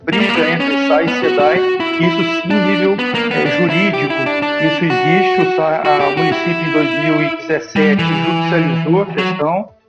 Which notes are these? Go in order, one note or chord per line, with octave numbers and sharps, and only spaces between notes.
A#3
G3
A#3
B3
C#4
B3
F#4
F#4
F#4
E4
E4
D4
B3
A#3
B3
D4
E4
G4
E4
D4
D4
F#4
F#4
G4
F#4
E4
G3
E3
F#3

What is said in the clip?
briga entre SAI e SEDAI, isso sim nível é, jurídico. Isso existe, o, a, o município em 2017 judicializou a questão,